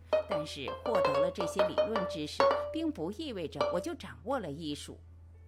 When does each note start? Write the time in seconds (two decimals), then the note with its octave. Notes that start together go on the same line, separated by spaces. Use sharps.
0.13 D#5
0.31 D5
0.68 C5
0.86 D5
0.95 C#5
1.05 C5
1.14 C#5
1.40 D5
1.59 D#5
1.78 D#5
1.96 D5
2.40 C#5
2.51 D5
3.61 D5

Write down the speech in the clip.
但是获得了这些理论知识，并不意味着我就掌握了医术。